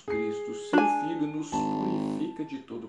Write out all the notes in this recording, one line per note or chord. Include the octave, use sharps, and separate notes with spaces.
G#4 C7
D4 G#5
G#1 A5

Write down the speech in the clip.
Cristo, seu Filho, nos purifica de todo